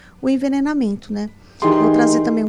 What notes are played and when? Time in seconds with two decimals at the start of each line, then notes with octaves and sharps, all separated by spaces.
1.62 D#3 E3 D#4 G4 G#4 C6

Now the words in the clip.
o envenenamento, né? Vou trazer também um